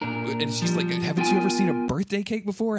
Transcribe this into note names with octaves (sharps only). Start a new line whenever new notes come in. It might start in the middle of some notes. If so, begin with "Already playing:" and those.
A#2 D4 A#4
F3 G3
B3 F4 A#4 G5 G#5